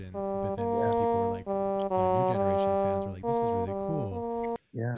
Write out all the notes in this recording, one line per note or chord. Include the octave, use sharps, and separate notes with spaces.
G3
A#3
G3
F#3
G3
A#3
G3
A#3